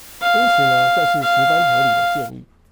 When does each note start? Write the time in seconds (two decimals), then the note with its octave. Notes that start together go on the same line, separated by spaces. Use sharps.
0.22 F5
1.22 F5